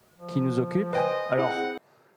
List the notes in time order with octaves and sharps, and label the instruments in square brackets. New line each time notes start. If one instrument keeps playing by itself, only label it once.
[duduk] F3
[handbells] B4 G5 G#5 [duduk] C5 [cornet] D#5
[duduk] C4 [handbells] E4 G#4 [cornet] F#5